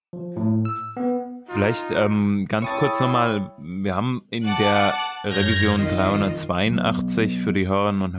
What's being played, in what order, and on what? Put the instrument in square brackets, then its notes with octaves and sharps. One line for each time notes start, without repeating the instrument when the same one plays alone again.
[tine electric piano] F3
A2
E6
B3
[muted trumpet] D#4 [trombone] F4
[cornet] E4 [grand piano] C#5 G5 A5 [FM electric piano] C#6 D#6 A6
[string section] F#5 A5 D6 F#6 A6
F#2 C#5 F6 G6 G#6 A#6
G#1 F2 D#3 F4 D#5 C7
[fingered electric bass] F#3 B3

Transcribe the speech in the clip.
Vielleicht ähm, ganz kurz nochmal, wir haben in der Revision 382 für die Hörerinnen und